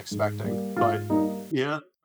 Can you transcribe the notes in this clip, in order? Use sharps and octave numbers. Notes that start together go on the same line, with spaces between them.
G#2
G3 A#3
G#2 F4
G3 A#3 D#4